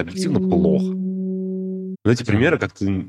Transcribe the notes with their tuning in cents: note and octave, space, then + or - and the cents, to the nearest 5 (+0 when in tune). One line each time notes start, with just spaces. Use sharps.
F#3 +15
F#3 +25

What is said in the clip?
объективно плохо. Вот эти примеры как-то